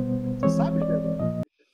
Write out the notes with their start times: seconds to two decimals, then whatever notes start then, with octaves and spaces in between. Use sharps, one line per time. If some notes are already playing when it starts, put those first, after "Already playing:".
Already playing: B2 G3 B3 C5
0.43 E3 G#3 C4 C#5
0.82 D5
1.20 A#2 F3 A#3 D#5